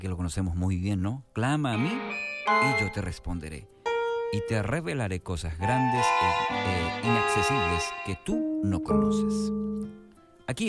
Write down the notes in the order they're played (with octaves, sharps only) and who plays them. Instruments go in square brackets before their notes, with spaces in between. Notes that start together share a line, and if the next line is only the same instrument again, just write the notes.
[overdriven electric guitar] G#3 A#3
[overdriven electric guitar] D5 [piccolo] D#7
[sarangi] A3 [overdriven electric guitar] G#4 [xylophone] G#5 C6 F#6 [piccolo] C7
[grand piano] A#4
[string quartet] A3 [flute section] G5 A5
[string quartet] F4 B4
G#2 B3 D4
[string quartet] F4 G4 [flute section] G#4
[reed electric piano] D#4
D#2 G#3 A4 D6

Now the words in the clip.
que lo conocemos muy bien, ¿no? Clama a mí y yo te responderé, y te revelaré cosas grandes e, e inaccesibles que tú no conoces. Aquí